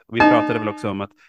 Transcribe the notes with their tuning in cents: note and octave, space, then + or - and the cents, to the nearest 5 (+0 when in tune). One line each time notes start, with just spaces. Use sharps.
D#4 -35 A5 -40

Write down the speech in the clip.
Och vi pratade väl också om att